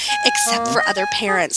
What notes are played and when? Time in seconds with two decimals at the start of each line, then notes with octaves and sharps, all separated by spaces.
0.08 G#5
0.46 A#3
0.78 D#5
0.97 G#5
1.28 G#4